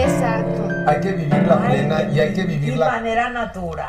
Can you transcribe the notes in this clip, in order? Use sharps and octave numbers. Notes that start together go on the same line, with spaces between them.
C#3 E3 F3 D4 C#5
G6
B2 D3 F#3 G#3 E4